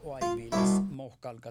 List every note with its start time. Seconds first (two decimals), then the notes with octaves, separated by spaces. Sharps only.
0.21 F4
0.52 C2 B2 E4